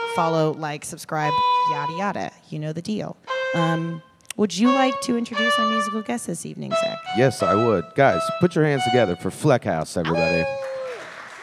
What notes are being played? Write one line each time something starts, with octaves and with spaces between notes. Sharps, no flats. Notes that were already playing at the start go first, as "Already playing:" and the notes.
Already playing: A#4
B4
C5
C#5
D5
E5
F#5
E5
E5
F#5
G#5